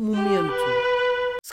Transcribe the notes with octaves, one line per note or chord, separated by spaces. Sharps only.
G4
B4